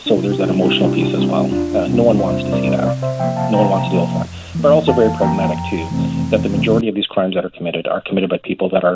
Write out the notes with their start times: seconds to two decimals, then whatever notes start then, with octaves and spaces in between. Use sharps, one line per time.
0.06 D4
0.16 C3 E4
0.32 G4
0.39 D4 F4
0.50 G3 C4
0.61 E4 G4
0.84 C3 D4 F4
1.18 G3 C4
1.51 E2 D4 F4
1.85 C3 G3 C4
2.19 E2 C5 E5
2.53 C3 G3 C4 A#4 D5
2.86 C3 D5 F5
3.02 C5 E5
3.20 F3 E5 G5
3.24 A#3
3.36 F5 A5
3.53 C3 G5 A#5
3.87 F3 A#3
4.21 F2
4.55 E3 A#3
4.88 F2 F5 A5
5.21 E3 A#3 G5 A#5
5.56 F2
5.89 C3 E3 A3 C4
6.24 F2
6.56 C3 E3 A3 C4